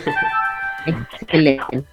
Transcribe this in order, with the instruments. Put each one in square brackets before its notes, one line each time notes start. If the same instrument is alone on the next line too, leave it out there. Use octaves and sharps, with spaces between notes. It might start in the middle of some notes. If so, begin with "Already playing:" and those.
[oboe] A5
G5
A5
E6
G5